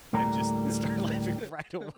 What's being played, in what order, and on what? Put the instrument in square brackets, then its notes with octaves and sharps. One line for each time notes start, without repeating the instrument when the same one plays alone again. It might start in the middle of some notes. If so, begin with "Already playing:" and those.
[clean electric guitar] D2 A2 G3 A#3 A#5